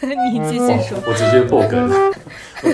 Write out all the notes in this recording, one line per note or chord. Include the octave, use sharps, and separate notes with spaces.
F#5
D#3
B3
F#3
B2
D5
E5
D#2
E4
B3
G4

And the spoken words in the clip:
你继续说。我直接破梗了。